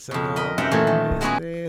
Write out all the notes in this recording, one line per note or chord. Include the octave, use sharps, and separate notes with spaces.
F2 B2
A#4 D#5 B5
F#2 C3 D#4 E5 F#5 G5
A#2 E3 F#3 A3
D#3
F#3 G#3 B3 C#4 F#4 G#4